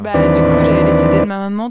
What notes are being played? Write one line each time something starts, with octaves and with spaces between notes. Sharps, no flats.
D#2 E3 C4 D4 B4 D5